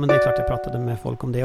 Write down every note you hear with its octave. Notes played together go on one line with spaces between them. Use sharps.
F#4 D5